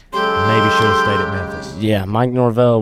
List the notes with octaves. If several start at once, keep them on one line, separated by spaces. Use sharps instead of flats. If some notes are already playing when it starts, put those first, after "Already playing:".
C#3 F#3 G#3 G4 A4 C6